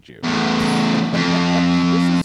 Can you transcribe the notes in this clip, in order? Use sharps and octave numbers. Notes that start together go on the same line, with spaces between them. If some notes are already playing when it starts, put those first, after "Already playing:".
E2 A2
F2